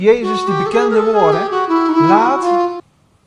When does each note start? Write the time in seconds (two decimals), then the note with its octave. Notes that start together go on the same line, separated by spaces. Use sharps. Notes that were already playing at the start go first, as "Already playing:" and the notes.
0.22 F#4
0.47 G4
0.66 A4
0.71 G#4
0.90 A#4
0.96 A4
1.14 G#4
1.33 G4
1.51 F#4
1.69 E4
1.89 D#4
1.94 E4
2.17 F#4
2.43 F4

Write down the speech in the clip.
Jezus die bekende woorden: Laat